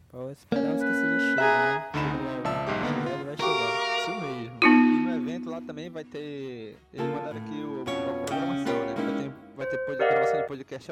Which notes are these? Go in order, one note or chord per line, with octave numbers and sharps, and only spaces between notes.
A#3 C#4
B4
G#4 E5 A#5
D2 D3 D#4 B5 E7
C4 D#4
C#2 F3 D5 E5 A5 E6
B1 G#2 G4 D6
D3 D#3 A#3 B3
F4
A3 F#4 G4 A#4 F5 D6
B3 D#4 F4
C#3 F3 A#3 F4 A4
A2
F2 B2 B3 C#4 C#5
C#3 C#4 D#5 E5 G5
B3 C#4 F4 G4 A#4 C#5
G#3 A#3 C#4 D#4 E4 G4
C5
G4 A#4 D5 D#5 F5 F#5